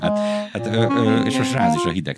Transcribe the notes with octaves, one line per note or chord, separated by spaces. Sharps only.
G#3
A#2
A#2
C#4
C4
C4
A#3
F4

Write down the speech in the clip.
Hát, hát ö, ö, és Igen. most ráz is a hideg.